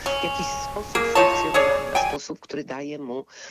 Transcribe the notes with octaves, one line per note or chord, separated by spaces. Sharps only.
C#4
A#3 G#4
D#4 F4 C#5 A5
C#4 G#4 C#5 D5
G5 G#5